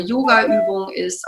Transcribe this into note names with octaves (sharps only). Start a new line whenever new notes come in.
A5
D#5
F#5
C5
E5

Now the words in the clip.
Yoga-Übung ist,